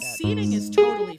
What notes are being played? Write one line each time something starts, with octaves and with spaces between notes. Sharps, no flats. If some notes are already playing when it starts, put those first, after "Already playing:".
E7
G#2
G#4